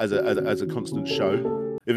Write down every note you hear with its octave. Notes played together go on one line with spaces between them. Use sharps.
C#3 F#4
C#3
E3
C#3
A4
A3 G4
A3 A4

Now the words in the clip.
as a as a, as a constant show. If